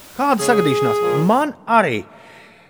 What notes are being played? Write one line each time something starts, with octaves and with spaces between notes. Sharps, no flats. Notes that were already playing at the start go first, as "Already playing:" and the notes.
C#3 G#3 G#4
A#2 F3 G#3